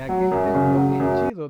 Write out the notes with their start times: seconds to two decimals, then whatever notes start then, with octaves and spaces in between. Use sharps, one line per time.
0.09 F#3
0.31 F#2
0.55 C#3
0.77 F#3
1.00 F#2